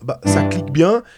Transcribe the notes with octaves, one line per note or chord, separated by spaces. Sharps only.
G2 E3 G3 D4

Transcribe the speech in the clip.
Bah, ça clique bien.